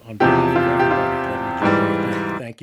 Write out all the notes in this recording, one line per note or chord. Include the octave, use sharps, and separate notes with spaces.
E2 C3 F3 G4
F4
G4
F4
G#2 E3 G3